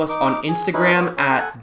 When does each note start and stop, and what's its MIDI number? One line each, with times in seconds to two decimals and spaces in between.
0.09 0.40 63
0.09 0.40 86
0.48 0.68 68
0.74 0.91 61
0.74 0.91 63
0.74 0.91 64
0.74 0.91 71
0.95 1.09 59
0.95 1.09 73
1.17 1.27 61
1.31 1.49 69
1.31 1.49 78
1.31 1.49 80